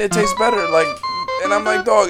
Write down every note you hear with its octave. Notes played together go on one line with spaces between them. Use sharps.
F3
C#5
B5
D5
D5
C6
C5
D4
F#4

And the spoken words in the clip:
It tastes better. Like, and I'm like, dog,